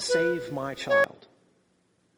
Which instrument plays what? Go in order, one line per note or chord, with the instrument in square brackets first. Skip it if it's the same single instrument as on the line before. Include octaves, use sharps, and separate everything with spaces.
[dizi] B4
C#5